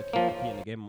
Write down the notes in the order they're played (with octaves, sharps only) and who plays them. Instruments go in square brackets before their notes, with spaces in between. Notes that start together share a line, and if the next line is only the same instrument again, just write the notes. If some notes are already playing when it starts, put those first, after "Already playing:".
Already playing: [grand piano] C5 C#5
[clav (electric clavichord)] F3 A#3